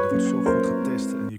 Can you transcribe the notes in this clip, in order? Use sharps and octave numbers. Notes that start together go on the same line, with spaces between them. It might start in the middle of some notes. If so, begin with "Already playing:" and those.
Already playing: B4 C#5
F#3 A#3 C#4
A#4 C5
G#3 C4 E4